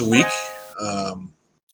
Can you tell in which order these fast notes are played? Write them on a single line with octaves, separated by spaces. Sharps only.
F#5 C5 D#5 G#5